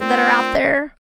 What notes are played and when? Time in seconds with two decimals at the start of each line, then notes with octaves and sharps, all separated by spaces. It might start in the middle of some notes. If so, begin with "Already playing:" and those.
Already playing: A3 C4 D4 F4 A#4 D5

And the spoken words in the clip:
that are out there?